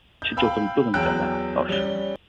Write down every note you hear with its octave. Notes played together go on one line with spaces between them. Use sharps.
G6
F5 G5 B5 E6
E2 F#3 G5 E6 F#6 D7
G3 C#4 G7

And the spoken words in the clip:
其实就这么就这么简单，老师。